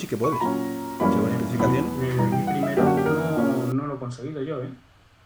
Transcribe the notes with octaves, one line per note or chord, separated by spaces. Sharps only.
C#6
B5
A#2 F#3 C#4 A#5
F#2 E3 G3 A#3 C#4 B5
E2 B2 F#3 B3 B5
G2 E3 G3 A#5
G5
F#5
E5
F#2 D3 A#3 C#4 G4
F#4
G4
A#4
A#2 A#3 C#4